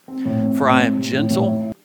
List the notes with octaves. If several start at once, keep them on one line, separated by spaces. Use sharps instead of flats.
C4
A2
C4
A2
C4
C3
A2
A2
E4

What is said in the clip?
for I am gentle